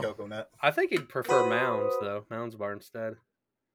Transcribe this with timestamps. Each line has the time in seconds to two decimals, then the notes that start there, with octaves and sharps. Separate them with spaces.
1.29 F#4 B4 C5 B5 D#6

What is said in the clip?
cocoa nut. I think he'd prefer Mounds though. Mounds bar instead.